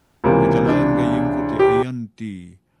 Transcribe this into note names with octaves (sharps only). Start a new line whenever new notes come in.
C#2 C3 E3 A#3
D4
G4